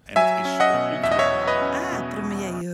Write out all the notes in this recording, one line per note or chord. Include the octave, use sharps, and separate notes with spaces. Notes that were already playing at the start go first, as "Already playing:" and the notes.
F#3 E5 G#5
C#4
D#5 F#5
B2
E2 E5
D#5
C#5 E5
F#3
B4 D#5
C#4
B2
E2